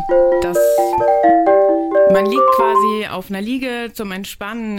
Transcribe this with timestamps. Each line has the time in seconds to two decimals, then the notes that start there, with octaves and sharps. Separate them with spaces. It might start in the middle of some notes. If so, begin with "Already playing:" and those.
Already playing: G5
0.09 F4 C5
0.32 F4
0.55 A#4 D5
0.78 F4 G5
0.93 A5
1.00 A#4 D5
1.08 G5
1.23 E4 F5
1.46 G4 D5 G5
1.69 E4
1.91 G4 D5
2.14 G4
2.36 C5 D6
2.48 C6
2.59 G4 A#5
2.75 C6